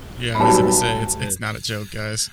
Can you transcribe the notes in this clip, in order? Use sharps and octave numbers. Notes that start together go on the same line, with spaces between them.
B5
B1 B2 G3 B3 A5